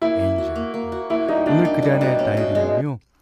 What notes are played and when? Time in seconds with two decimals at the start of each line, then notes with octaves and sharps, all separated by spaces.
0.01 A#3 E4
0.20 A#3
0.38 F#4
0.55 A#3
0.74 A#3
0.92 F#4
1.10 A#3 E4
1.28 G3 D#4
1.46 A#3 D4
1.65 D#4
1.83 G3
2.01 B2
2.19 C#4
2.37 B2
2.55 G#3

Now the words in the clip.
에인젤. 예. 오늘 그대 안의 다이리는요,